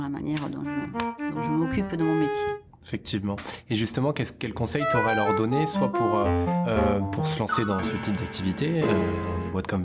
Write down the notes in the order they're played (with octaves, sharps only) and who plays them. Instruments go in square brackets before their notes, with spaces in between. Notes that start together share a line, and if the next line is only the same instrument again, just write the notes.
[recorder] D4
A#3
D4
A#3
C4
G3
G#4
[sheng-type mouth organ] E5
B4
G5
A4
[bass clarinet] G#4
G3
F4
F2
F3
D#2
G2
D#3
[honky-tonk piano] C#6 D#6 E6 F#6
C2 A2
A2 D#3 G#3 E4 F4 G#4